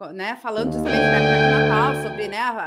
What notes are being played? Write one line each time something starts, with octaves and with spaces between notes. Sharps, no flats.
D#2
D2 G5 G#5